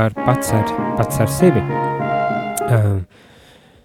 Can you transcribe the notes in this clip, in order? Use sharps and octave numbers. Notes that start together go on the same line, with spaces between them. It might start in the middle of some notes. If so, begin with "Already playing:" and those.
G#3 C#4
A#3 D#4
G#3 A#3
C#3 C#4
C#3 F4
G#3 A#4
G#3 F5
G#3
G#4